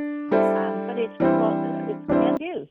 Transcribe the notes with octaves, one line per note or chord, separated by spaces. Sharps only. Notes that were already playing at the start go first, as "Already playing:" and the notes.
Already playing: D4
G3 E4 A4 C5
E3 G3 C4 D4 E4 C5
E3 G3 C4 D4 E4 C5